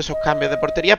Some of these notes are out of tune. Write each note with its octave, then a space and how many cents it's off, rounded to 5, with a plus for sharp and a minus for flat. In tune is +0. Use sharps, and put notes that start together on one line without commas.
D#5 +15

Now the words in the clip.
esos cambios de portería